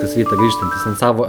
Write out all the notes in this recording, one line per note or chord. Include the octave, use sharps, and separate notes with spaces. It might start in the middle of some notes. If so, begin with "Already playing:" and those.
Already playing: D4 A4 D5
D6
B5
E6
G6
E6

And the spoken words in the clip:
kas rytą grįžtantis ant savo